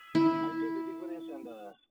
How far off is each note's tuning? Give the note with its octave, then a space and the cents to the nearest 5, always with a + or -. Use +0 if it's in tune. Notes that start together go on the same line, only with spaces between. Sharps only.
E4 -10